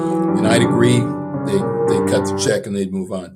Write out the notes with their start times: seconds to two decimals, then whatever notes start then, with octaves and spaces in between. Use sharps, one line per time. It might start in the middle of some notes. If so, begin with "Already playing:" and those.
Already playing: E3 F#3
0.10 F#3
0.28 G2 G3
0.45 C#3 C#4
0.64 D3 D4
1.34 C#3 C#4
1.60 A#2 A#3
1.87 G2 G3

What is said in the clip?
And I'd agree, they they cut the check and they'd move on.